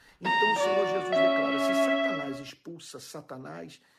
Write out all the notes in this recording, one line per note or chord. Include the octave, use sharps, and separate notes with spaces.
A#5
F#4 D5
C#4 E5